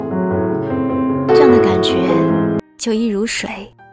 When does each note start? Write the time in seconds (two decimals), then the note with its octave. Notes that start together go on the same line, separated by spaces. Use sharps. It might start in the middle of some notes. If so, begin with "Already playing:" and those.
Already playing: A2 E3 C4 G#4
0.11 F#3
0.31 A2
0.50 C#3
0.70 C4
0.89 C4
1.09 C#3
1.29 A2 F#4 A4
1.49 A2
1.68 A2
1.89 C4
2.08 E3 G#4 C5
2.28 G#2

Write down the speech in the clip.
这样的感觉，就一如水，